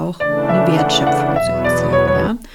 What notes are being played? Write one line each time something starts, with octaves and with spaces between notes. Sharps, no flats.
C#3 E3 A3 D4 D5
E5
F#5
F#5
E2 B2 F#3 B3 E5
D5
C#5
C#5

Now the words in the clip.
auch eine Wertschöpfung zu erzielen. Ja?